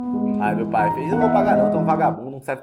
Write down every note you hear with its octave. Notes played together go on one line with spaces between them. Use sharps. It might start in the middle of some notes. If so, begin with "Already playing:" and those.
Already playing: B3
G#3
E3
E3 A#5
B3 F#5
E5
G#3 D#5
E3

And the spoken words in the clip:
Aí meu pai fez, eu não vou pagar não, tu é um vagabundo, não serve